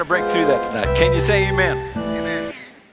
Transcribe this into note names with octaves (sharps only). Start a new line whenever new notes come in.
G#3 B3 F4 C5
C2 B4 E5 G5 E6
G4 A5
E3 A3 D5 F#6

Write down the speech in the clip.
to break through that tonight. Can you say amen? Amen.